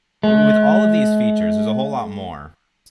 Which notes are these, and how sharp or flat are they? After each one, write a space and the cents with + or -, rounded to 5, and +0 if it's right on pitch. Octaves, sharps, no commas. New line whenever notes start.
G#3 +45